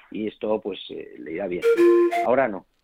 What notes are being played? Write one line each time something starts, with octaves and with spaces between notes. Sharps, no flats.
A#4
F4
F5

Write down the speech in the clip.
y, esto pues eh, le irá bien, ¿no? Ahora no.